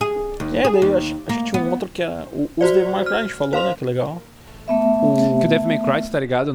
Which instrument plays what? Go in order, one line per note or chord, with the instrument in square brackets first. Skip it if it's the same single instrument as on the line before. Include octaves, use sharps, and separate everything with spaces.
[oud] G#4
D#2
G#4
D#2
A#3
B3
[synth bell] F#4 C5 D5
F6
C5 F5 C6 F7
[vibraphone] A3 B3 E5